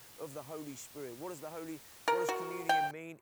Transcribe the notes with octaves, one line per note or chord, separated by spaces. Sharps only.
A#4
F#4
G5